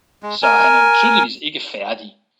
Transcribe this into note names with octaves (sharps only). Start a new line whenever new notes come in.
G#3
A#4 G#5